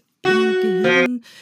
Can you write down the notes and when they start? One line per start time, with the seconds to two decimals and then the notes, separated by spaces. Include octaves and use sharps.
0.25 F#4
0.84 F3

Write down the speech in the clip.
im Gehirn